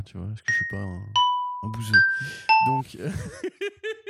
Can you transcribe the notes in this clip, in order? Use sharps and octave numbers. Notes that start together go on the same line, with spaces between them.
A#6
B5
G6
A5